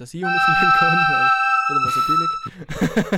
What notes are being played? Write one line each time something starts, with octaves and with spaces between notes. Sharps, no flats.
G5 E6